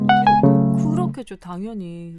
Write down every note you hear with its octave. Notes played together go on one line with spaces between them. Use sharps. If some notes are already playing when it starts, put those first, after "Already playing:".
Already playing: C#3 G#3 B3
F#5
G#5
C#3 F#3 A3